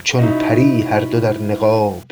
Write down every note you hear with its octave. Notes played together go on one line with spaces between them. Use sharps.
D#4 E4 F#4 D#5